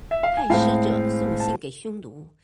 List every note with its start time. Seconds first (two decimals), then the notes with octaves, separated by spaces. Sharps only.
0.11 E5
0.23 F5
0.37 G#5
0.50 A2 G#3 C4 F5 A5
1.40 A5